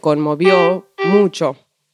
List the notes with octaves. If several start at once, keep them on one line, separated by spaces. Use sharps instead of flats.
G4
G4